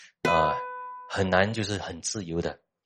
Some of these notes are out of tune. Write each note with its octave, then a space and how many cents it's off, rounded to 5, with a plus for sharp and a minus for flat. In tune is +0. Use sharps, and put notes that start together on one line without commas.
B4 +20